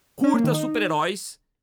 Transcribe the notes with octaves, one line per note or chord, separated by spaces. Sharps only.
C#4
A#3
D#3
D#4